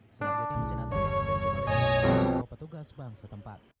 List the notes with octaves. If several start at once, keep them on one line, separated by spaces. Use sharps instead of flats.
D4
B1 A2 C#3
G1 E2 G3 C#5
B1 F#2 A2 C#5 D#5 G#5 A#6
F2 B2 G3